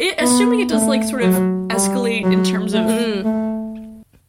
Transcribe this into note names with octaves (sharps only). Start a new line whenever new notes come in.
B3
A3
F#3
G3
F#3
A3
A3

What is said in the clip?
It, assuming it does like sort of escalate in terms of mm.